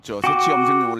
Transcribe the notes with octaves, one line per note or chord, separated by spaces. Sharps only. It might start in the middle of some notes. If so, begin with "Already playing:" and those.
F#4 G5 D6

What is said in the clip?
저, 새치 염색용으로